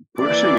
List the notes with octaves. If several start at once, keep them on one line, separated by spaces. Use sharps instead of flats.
E3 A#3 E4 D5